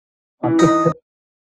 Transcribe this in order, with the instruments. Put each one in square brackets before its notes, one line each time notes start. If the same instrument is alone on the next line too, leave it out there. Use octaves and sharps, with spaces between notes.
[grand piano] E3
[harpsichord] D#4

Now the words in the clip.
Mà cái thực